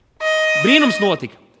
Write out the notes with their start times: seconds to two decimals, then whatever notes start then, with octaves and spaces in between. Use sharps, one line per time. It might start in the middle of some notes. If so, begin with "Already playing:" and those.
0.22 D#5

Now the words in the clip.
Brīnums notika.